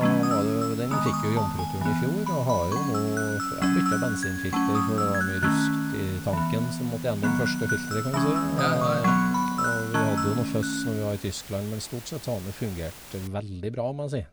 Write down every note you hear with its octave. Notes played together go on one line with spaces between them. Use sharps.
D#3 F#3 A3 C#4
D#6
E6
E6
D#3 G#3 B3 D#6
C#6
D#6
A5
G#5
E3 B3 G#5
B5
B5
F#3 C#4 C#6
E6
F#6
E6
F#3 C#4 E6
E6
F#6
G#6
F#3 A3 C#4 C#6
D#6
E6
G#6
F#6
D#3 A3 C#4 F#6
E3 B3
D#3 F#3 B3 F#6
F#6
F#6
E6
E3 G#3 C#4 E6
E6
D#6
C#6
F#3 B3 C#6
B5
E6
F#6
D#3 A3 C#4 F#6
E6
F#6